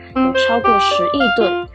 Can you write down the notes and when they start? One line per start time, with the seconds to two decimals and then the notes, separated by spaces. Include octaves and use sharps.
0.16 C4
0.35 C5
0.64 G4
0.91 D5
1.20 F5
1.41 F4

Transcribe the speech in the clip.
有超过十亿吨，